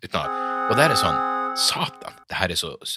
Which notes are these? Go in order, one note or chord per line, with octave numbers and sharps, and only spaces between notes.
C4 G#4 F#5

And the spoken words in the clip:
Ja, Og det er sånn Satan, det her er så